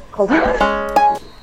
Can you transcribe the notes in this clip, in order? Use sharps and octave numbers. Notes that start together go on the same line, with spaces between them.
G#3 C#4
G#5